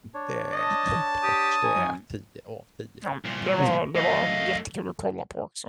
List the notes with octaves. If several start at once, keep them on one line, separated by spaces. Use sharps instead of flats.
D4 C#5
D#5 A5
G4 D#6
D#4 G#5 C#6
C2 A#2
F#2 A3 D#5 F5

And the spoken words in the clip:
det är top notch. Det är Mm. 10 av 10. Ja, det, var, det var jättekul att kolla på också.